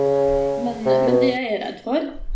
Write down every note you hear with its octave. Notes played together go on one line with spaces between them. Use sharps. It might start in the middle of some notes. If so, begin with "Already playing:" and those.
Already playing: C#3
C3
B2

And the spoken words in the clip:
Men, men, det jeg er redd for,